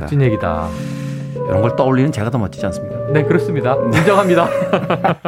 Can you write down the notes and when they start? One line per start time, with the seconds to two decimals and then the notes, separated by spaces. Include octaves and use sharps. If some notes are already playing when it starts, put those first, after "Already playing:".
Already playing: G#3
0.08 D#3
0.25 C#3 C5
0.41 A3
0.58 F3
0.75 C#3
0.92 G3
1.08 D#3
1.25 D#3
1.36 B4
1.42 D#3
1.47 C#5
1.58 E3 D#5
1.74 G3
1.92 C#3
2.08 C#3
2.25 G3
2.42 A#3
2.58 G3 D5
2.74 A#3
2.91 A#2 D5
3.07 A#2 G#4
3.24 A#2 A4
3.41 A#2
3.57 A#3 B4
3.68 C#5
3.74 D#3 C5
3.90 D#3 C5
4.07 D#3 D5
4.24 G#3 C#5
4.32 D#5
4.41 G#3 D5
4.49 C#5
4.58 F3
4.74 A#2
4.90 F3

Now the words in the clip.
멋진 얘기다. 이런 걸 떠올리는 제가 더 멋지지 않습니까? 네, 그렇습니다. 네. 인정합니다.